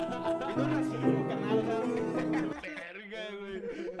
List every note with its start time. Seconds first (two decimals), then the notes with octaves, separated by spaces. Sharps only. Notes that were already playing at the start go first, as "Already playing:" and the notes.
Already playing: B2 E4
0.08 F#3
0.24 E4
0.55 C3 D#4
1.03 D#3 G3 C4
1.50 A2 A3
1.82 B3
1.99 E3 G3
2.14 D#4